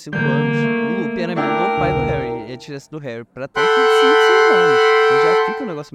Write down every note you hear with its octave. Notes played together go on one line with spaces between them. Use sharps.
D3 E3 G3 A#3 G6
A3
D4 E4 A#4 G5
E1 C2 D3
A4 F#5 G5 B5 C6 F#6